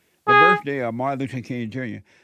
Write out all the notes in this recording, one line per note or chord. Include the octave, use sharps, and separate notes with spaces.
G#4